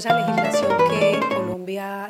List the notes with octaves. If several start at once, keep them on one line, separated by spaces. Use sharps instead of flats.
E3 F5
A3
F5
D4 E5
D5
G2 C#5
A#4
E3 B4
C#5
A3
D5
C#4 C#5
C5
A2 C#5